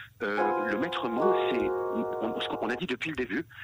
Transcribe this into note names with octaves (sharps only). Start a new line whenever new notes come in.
B3 F4 C5 G#5
G#3 A#3 F#4